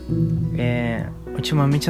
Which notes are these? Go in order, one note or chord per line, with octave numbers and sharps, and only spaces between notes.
A#2 D#3 E3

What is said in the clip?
É, ultimamente